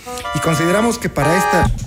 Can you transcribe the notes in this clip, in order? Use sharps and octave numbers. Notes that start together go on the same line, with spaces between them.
B3
D5 F5 B5
G#4 D5 G5 G#5 A#5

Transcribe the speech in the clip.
Y consideramos que para esta